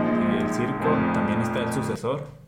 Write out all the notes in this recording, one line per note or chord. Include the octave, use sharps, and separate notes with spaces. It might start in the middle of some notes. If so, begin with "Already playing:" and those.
Already playing: A#1 A#2 F3 G#3 D#4
F1 F2 F3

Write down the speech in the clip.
Sí, el circo. También está el sucesor,